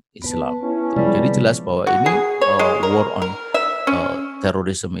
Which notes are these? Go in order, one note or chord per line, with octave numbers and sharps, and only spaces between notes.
B3 B4 A5
C#4 E4
C3 F3 G3 G#3
F#4
G#4
C#5
G#3
A#4
A#4
E5
C#4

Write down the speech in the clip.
Islam. Jadi jelas bahwa ini uh, war on terorisme